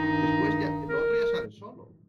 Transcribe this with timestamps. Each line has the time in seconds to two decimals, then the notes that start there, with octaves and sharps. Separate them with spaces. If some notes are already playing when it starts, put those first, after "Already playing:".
Already playing: G2 D#3 D#4
0.89 A#4